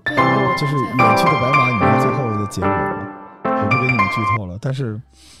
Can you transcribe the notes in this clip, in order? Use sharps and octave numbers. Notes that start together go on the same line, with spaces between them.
A6
C3 E3 G3 C4 C6 C7
E3 G3 C4 G4 C5 D6 D7
C6 C7
D6 D7
C3 A3 D4 G4
G3 D4 A4 D5
A3 C4 A4
D6 D7
D7
C6 C7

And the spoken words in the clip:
对我就是远去的白马，你知道最后的结果吗？我不给你们剧透了，但是